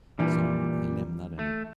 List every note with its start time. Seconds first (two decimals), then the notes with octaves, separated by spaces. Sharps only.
0.19 A#2 E3 G3 D4
1.39 A3